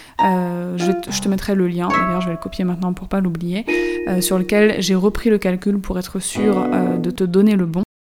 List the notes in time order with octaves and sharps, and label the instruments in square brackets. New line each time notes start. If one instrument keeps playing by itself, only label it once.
[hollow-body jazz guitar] A#5
F4
C2
[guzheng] C#5 E5
[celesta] D#4 F4 A#4 A#6 D#7
[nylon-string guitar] B2 [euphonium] D3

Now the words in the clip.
Je, te mettrai le lien, d'ailleurs je vais le copier maintenant pour pas l'oublier, sur lequel j'ai repris le calcul pour être sûr de te donner le bon.